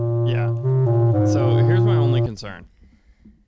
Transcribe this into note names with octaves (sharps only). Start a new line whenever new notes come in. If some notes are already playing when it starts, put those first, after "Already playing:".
Already playing: A#2
C3
A#2
G#2
A#2